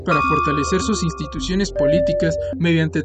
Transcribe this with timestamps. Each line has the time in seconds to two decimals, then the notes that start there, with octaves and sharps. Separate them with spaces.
0.11 C#6 D6 F6 D#7
1.76 D5